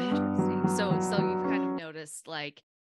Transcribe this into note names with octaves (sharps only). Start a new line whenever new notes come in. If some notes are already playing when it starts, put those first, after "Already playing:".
Already playing: B3
G2
F#3
F#3
F#3
F#3
C#4